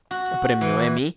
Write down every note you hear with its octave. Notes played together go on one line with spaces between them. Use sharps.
F#4
E3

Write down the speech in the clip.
premio Emmy